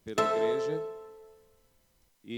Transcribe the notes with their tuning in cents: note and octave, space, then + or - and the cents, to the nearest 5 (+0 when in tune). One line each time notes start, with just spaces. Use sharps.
A4 +0 C5 -5 E5 +0